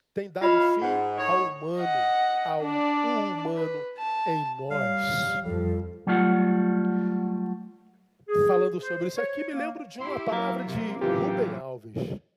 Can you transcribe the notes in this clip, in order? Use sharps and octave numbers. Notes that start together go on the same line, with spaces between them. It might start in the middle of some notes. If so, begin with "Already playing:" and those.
E4 F4 C#5 D#5 F5 B5
G#2 F#5
A2 D#4 C#5
D#5 F#5
D4 D5
B4
A5
G3 C#5 F5
F2 F3 G3 A4
F#3 G3 A3 F4 F#5
G#4
C5
C#5
A#3
E4 G4 C6
F#3 A#3 B6
C3 A#3
A2 C#3 E3 F#3 F4 G4